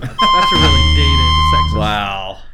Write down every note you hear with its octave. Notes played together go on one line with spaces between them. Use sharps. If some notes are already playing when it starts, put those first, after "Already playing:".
C6
D#2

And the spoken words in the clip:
That's, that's a really dated sexist Wow.